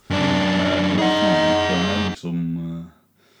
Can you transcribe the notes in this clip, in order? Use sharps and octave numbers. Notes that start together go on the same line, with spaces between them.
F#2 D4
D#4 G#4 F#5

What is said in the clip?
Mm. Det er helt noe annet. Det er liksom eh,